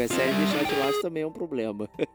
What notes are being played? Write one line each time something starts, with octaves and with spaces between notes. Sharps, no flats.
C4 F4
G3 E5
D#4 D5
G#4 G5
G#4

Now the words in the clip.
É série deixar de lado também é um problema.